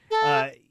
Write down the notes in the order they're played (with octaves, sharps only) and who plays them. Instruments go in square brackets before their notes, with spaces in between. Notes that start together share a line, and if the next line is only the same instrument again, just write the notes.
[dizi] A4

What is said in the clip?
uh,